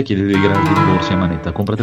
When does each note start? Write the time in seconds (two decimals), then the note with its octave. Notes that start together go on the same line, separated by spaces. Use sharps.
0.34 D#3
0.54 E3
0.66 D#3
0.76 D3 E3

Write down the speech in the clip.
e chiedete dei gran rimborsi a manetta. Comprate